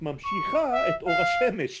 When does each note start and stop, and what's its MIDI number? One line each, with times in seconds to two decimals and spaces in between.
0.24 0.57 85
0.72 0.96 76
1.07 1.45 77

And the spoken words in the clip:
ממשיכה את אור השמש,